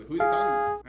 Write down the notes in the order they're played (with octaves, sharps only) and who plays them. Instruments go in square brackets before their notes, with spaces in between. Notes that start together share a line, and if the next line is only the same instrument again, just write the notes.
[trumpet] G#4 [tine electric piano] F5